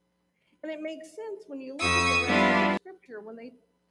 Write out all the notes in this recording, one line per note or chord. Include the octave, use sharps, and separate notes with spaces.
F2 C#6 D#6 E6
F3 G3 B3 D4 E4 F4